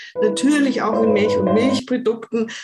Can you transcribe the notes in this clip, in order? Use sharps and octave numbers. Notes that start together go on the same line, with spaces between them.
E3 B4
G#3
G#3
C5
G#2 B4
B4
G#2
C5
G#3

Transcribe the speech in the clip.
natürlich auch in Milch und Milchprodukten.